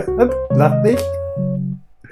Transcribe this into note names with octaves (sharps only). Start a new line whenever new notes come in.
C2 F#4
C5
C3 D#3 G#3 C#5
D#5
F2 C#5
C#3 F#3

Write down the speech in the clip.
hat? Lacht nicht.